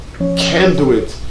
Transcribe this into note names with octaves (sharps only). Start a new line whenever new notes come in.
F3 C#4 C#5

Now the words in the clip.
Can do it